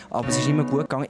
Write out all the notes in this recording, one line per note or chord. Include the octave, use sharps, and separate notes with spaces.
C#3 B3 D#4